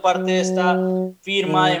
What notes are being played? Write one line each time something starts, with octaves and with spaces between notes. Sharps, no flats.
F#3
D#3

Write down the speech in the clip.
parte de esta firma de